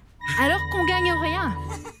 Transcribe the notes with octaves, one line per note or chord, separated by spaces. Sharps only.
E2 D3 B5 A#6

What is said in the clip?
Alors qu'on gagne rien.